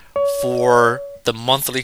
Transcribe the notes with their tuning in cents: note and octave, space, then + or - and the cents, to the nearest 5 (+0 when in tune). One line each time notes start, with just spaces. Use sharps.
C#5 +30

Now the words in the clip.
for the monthly